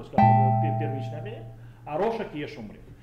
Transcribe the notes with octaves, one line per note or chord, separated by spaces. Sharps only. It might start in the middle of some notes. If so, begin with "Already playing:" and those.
A#2 G#3 E5 G5 A5